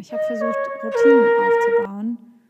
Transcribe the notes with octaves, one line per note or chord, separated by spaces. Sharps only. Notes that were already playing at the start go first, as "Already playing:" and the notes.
D#5
D#5
C#5
C#5
A#4